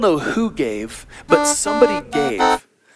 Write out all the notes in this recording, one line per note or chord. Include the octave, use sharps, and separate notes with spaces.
D4
D4
A#3 F#5
C4 D#4 A4 F#5